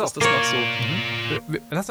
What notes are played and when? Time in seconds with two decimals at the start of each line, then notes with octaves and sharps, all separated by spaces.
0.21 A#3 F4 C#5 D5